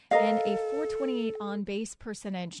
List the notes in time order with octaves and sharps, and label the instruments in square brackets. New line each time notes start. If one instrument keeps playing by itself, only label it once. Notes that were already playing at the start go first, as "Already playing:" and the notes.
[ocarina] A4 [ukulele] A#4 D#5 F5